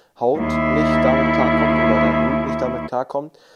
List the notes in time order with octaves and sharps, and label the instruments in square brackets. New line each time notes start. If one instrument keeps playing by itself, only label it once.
[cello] D#2 E4